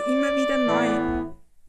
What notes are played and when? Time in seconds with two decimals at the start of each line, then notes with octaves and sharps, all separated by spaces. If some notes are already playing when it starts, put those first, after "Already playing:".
Already playing: D5
0.67 A2 E3 B3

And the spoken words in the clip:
immer wieder neu.